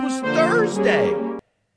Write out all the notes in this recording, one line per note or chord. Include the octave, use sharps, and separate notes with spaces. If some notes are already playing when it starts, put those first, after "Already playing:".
Already playing: C4
D3 F3 A#3 C5
G3 A#3 C#4 G#4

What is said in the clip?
was Thursday.